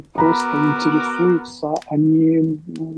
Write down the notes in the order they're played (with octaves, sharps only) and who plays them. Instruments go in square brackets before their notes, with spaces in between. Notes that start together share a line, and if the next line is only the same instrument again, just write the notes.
[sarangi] B3 [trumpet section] F#4 A#4 D6 [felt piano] A#5 B5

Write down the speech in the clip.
просто интересуются, они